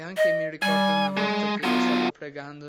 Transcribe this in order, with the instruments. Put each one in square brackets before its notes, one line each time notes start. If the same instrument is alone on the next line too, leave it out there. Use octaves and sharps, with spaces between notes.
[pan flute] D#5
[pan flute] G3 [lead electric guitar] G#5
[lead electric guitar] G#3
[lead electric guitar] F#3 F4 [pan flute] B3